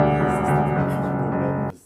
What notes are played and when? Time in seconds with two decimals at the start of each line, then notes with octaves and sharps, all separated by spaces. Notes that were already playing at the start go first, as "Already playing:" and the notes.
Already playing: E1 D2 G3 D4
0.20 E1
0.48 D2
0.76 F#1
1.03 F#1
1.32 F#1